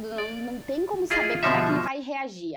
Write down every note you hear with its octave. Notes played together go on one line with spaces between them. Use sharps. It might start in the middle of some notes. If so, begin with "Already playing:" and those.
D5
E4 F4 G#4 D#5 F5
B2 D3 F3 G3 D#4 E5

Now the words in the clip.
Não, não tem como saber como é que ele vai reagir.